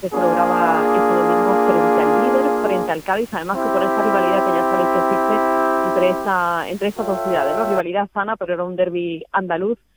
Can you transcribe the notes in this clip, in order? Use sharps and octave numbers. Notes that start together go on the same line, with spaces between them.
A#3 D4 F4 G#4
C4 E4 G4
F4 A4 C#5 E5 G5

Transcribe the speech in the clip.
que se lograba este domingo frente al líder, frente al Cádiz, además que con esa rivalidad que ya sabéis que existe entre esa entre estas dos ciudades, ¿no? Rivalidad sana, pero era un derby andaluz